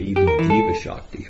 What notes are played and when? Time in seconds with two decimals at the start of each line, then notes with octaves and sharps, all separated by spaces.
0.16 G4
0.27 A#4
0.39 E3
0.50 A4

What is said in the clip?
even the Jiva Shakti.